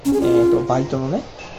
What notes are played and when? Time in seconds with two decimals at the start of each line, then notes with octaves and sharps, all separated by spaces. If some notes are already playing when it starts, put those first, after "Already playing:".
0.05 C#4
0.13 G#4
0.21 F4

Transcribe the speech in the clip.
えっ、ー、と、バイトのね、